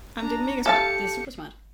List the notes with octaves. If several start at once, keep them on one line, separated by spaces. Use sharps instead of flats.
D4 A#5
G4 A4 F5 A5 C#7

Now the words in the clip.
Jamen, det er mega smart. Det er super smart.